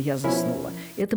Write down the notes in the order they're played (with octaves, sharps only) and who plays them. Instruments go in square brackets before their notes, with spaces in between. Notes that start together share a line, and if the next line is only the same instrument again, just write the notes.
[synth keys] B2 F3 C#4 E4 A#4